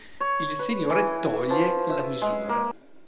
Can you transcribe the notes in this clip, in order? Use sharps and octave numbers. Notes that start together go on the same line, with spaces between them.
C#5
B4
E3
F3
E5
G#3
A#3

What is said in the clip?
il Signore toglie la misura